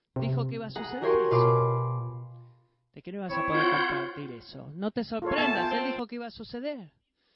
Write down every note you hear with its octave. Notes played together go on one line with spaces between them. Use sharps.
C3
G#4 F#5 A#5
F#4 G4 A#4 C#5 G#5 C6
B2 F4 F5 B5 C6 D6
C4 E4 C#5
F4 F#5 G6
F4 A4 C#5
B3 E5 G#5 A5
F4 G5
C4